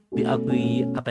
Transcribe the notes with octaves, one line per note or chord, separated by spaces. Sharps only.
B2 A3 C#4 F#4
B2 A3 C#4 F#4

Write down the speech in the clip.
diakui apa